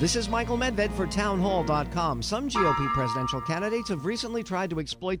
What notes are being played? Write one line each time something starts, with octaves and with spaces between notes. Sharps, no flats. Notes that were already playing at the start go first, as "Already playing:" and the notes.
C3 G#3 D4
F2 G#2 C3 G#3 G#4
A2 F3 F#3 B3 E4 A#4
A#5 D6 E6 G#6 C7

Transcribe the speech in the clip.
This is Michael Medved for townhall.com. Some GOP presidential candidates have recently tried to exploit